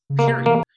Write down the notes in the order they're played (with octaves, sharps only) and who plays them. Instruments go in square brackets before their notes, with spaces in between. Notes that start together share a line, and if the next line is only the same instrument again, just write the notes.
[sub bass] C#3
[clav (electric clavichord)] A#3
[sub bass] C3
[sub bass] E3 [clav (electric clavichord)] A#3